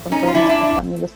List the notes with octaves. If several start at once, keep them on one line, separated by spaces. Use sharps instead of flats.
C#4 D#4
F4
D4 E4
D4 E4